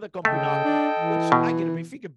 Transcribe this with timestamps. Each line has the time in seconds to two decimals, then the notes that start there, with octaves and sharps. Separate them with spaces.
0.25 C#3 A3 A4 D#5 G5
0.64 D4
0.99 E3
1.32 B2